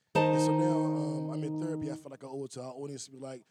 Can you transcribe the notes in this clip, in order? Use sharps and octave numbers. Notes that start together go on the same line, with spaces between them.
D#3 D#4 C5 A5